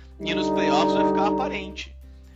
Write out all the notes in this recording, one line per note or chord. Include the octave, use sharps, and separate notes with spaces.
D3 G3 D#4